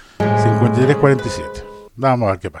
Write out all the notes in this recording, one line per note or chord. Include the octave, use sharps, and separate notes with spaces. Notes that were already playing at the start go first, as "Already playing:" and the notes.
A2 G3 G#3
C#3
B4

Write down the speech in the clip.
53-47. Vamos a ver qué pasa.